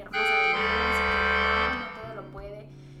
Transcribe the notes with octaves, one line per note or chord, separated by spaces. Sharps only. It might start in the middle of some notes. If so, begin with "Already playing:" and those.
G#4 A4 G5 F#6 G6
D2 E3 G3 A4 C6 G6